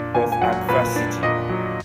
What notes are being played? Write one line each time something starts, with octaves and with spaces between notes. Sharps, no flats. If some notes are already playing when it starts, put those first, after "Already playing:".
Already playing: A#2 D4
A#2 G#5
G#5
F#3 F#5
A#2 B4
D4 D5
A#2 D#5
F#3